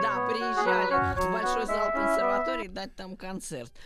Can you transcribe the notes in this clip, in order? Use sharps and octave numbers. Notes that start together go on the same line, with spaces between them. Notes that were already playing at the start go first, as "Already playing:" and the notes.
Already playing: C#5
B3
F#4
G#4
F#3 B4
C#4 F#4 C#5
F#3 C#5
B3 F#4
G#3 E5
C#4 E4
B3
E4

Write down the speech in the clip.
Да, приезжали в большой зал консерватории дать там концерт.